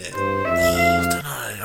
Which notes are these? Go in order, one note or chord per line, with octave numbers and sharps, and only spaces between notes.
G2 C5
F2 E5
F5